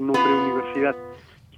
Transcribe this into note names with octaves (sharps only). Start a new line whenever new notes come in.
B3 F4 B4